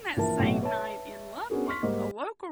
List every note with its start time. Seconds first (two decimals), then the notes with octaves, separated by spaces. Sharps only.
0.17 A#1 E3 A#4 A5
0.39 A1 B2 F#3 A3 B3 E4
0.62 B4 C#5 E5 A5
1.50 B3 C#4 D4 F#4 G#4 A#4
1.67 C6 C#6 F6 B6
1.83 G#2 G3 A#3 D#5